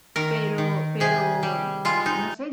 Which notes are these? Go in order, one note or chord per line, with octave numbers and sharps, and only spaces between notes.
D#3 A#4
D#3
C3 G#4
G3
G#3 F4
D#4